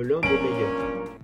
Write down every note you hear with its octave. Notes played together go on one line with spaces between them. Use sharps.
G2 A#2 F#3 C#4 A#4 D7 F#7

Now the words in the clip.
l'un des meilleurs.